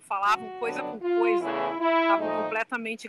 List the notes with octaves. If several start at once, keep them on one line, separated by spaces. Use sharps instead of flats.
F#4
F2 D3 F#3 B3 D4
F4
E2 C#3 E3 A3 E4
E4
A#2 F3 A3 D#4